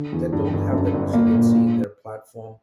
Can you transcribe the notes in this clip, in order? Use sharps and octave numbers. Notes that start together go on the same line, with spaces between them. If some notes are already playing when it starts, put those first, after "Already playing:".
Already playing: D3
E2
G2
G1
F#2
G1
A#3
A#2
A#2